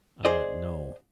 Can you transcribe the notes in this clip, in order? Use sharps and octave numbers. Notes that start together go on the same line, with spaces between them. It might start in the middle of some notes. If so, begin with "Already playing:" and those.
G#4 C5 D5 D#5